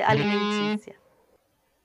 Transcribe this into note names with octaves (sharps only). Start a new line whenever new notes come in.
C#3
D3
G#3